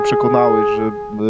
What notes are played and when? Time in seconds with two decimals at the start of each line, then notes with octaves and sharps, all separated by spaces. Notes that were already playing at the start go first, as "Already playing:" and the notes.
Already playing: G#4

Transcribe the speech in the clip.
przekonałeś, że y,